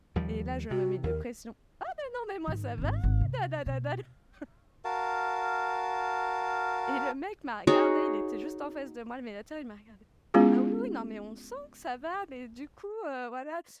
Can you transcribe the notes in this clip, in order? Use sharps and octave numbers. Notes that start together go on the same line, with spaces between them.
D#2 F3 G3
C3 F#4
D#2 A#4
G#2 D#3
G#1 C#4
G#1
C3
B2
F#4 A#4 F5 A5
D#4 F#4 G#4 C#5
G#3 B3 C#4 E4 F4 G#4